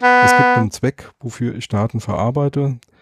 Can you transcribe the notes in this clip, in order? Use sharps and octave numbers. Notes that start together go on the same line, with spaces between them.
B3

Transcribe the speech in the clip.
es gibt einen Zweck, wofür ich Daten verarbeite.